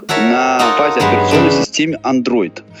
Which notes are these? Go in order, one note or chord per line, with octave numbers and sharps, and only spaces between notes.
F#4 A4 A#4 C#5 E5
D#4 F4 F#4 A4 A#4 D#5
G2 F#3 G#3 B3
C#3 E3 D4